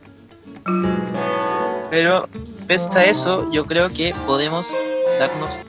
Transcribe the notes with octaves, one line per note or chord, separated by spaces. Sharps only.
F#3 F4
G#2 B2 G#3
A2 B3 C#4
C#4 F#4
F3
G3
D#4
C3
E4
G#2 G4
A#3
D#4 C5
F3 B3
F#2 F4
F4